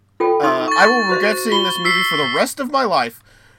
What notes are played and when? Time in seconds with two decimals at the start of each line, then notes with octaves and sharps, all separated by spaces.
0.20 F4 A4 G5
0.43 D#4 C6 D#6
0.68 C#6 A6
1.09 F#4 C5 E5
1.52 F4 G7
1.85 E6 B6 C7